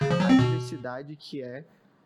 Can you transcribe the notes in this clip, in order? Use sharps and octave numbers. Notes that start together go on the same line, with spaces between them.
C#3
F3
F#3
C4
B2